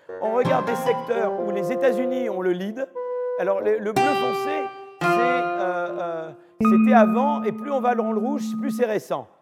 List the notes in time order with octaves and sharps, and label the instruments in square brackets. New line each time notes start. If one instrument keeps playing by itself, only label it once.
[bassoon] F#2
G3
[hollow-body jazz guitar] E3 F#3 D4 [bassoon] C5
[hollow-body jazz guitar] A#3 [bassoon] C4
[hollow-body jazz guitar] B5
[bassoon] G3
F3
B4
G#2
[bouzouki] G4
[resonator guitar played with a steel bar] F3 F4
[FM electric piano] A3 D#6